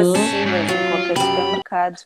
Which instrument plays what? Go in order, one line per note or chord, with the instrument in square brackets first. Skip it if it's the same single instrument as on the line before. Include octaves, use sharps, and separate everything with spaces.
[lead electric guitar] G#2 A5 [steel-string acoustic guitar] C#4
[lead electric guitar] G#2
[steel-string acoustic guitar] F#3 [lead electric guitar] F4
[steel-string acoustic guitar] F#2 G4 [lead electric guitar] B5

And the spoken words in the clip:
acessíveis em qualquer supermercado.